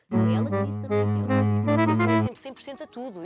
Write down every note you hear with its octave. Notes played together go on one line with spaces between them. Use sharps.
A2 F#3
G#2 G3
G#2 G#3
G#2 C4
A2 D4
E4
D#4
F4
E4